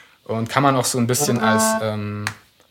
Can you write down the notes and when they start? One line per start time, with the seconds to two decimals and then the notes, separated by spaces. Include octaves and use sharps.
1.19 D3
1.26 G#3
1.33 B2
1.39 A3